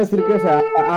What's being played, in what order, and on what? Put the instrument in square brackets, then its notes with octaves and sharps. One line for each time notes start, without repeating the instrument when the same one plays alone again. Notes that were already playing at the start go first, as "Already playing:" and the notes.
[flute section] A4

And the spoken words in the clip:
decir que, o sea, a,